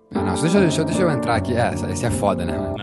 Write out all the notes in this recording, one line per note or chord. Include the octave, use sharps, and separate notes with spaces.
A#2 G3 D4 A4
F#2 D3 A3 C4 D#4
A#2 F#3 A#3 D4 A4
F#1 F#2 F#3
D3 F#3 A#3
A#2 G3 C4
C2 C3 G3 D4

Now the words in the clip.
Ah, não, deixa, eu- deixa, deixa eu entrar aqui. É, esse é foda, né?